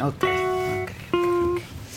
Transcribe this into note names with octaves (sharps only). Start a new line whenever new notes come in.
F#4 E5 F#5
F4